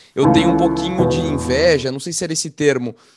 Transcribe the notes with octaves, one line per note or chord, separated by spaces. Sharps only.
C#2 C#3 E3 A3
E1 E2 B2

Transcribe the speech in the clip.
eu tenho um pouquinho de inveja, não sei se era esse termo,